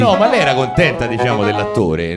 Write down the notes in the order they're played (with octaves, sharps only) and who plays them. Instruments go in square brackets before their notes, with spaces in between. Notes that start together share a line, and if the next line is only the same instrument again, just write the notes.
[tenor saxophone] C#4 [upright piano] E5
[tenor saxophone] D#4 [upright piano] F#5
[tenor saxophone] B3 [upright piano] G#5
[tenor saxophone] C#4 [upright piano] F#5
[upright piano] F#5
G#5
F#5
E5
[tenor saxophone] D#3
F#3
E3
[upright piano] G#5
[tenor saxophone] B2
[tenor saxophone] B2 [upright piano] F#5
[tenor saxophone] C#3
A#3
[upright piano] F#5
[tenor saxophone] G#3 [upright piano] G#5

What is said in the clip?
no, ma lei era contenta, diciamo, dell'attore,